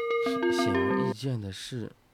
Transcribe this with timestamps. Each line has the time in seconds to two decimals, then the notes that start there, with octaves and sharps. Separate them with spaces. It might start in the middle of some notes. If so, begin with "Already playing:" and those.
Already playing: A#4
0.11 A#4
0.26 C4
0.42 F4
0.59 C4
0.75 G4
0.90 G3